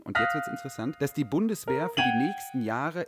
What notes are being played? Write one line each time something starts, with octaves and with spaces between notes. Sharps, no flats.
F5 D#6 F6 F#6 A#6 B6
A#4
F#5 G5 G#6 D#7 F7 F#7